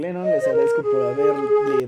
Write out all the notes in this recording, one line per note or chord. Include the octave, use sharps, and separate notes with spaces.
D#5
C5
A#4
G#4